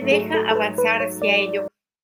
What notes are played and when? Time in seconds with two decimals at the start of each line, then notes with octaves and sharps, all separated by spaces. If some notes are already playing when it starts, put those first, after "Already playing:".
Already playing: G#2 F#3 A3
0.12 G#4
0.34 A4
0.51 A4
0.56 B4
0.78 B4
1.00 C#5
1.22 D5